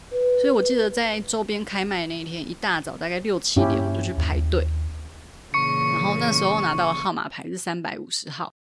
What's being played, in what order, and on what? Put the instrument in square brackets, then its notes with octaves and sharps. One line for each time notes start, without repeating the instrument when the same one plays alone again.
[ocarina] B4
[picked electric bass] G2 A#3 [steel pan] C#4 E4 G4
[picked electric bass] D#2
[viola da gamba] A#2 C#3 E3 [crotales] C#6 C#7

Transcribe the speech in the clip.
所以我记得在周边开卖那一天一大早，大概六七点我就去排队。然后那时候拿到的号码牌是三百五十号，